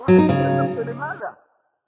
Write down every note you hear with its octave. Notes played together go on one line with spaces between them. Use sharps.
F#3
D#4
C#3